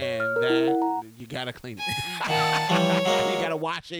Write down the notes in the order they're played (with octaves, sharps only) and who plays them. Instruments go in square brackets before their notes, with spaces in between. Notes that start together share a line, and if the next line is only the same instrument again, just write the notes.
[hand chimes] C#5
F6
A#4
E4
F#5
A#5
[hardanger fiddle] G#5
[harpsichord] A#2 D#3 [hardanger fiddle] F#5 A5
[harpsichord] E3 F3 G3 [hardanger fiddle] C#5
[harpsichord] F#3 G#3 A#3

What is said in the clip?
And that you gotta clean it. you gotta wash it.